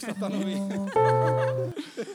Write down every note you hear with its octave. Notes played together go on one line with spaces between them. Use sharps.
G3
B2 A4 C5